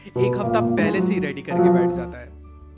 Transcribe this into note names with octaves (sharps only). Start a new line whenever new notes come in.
B2 B3
A#2 A#3
A#2 A#3
G#2 G#3
F#3
F3
F#3
F3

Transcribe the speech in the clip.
एक हफ़्ता पहले से ही रेडी करके बैठ जाता है।